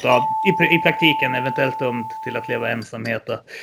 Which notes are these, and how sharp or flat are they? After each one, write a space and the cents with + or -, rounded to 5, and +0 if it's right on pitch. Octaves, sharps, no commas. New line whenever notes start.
A5 -5
A5 +0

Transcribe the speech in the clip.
Ja, i, I praktiken eventuellt dömt till att leva ensamhet.